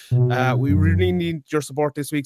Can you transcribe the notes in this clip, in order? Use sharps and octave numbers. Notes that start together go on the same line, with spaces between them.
B2
F#2